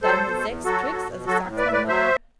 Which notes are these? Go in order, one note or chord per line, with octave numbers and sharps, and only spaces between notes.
F#3 A4 C5
B2
E2
F#3 F#4 A4
F#3
B2
F#3 F#4 A4
A2
B4 D5
A2 E5
B4 D5
F#3 C5 E5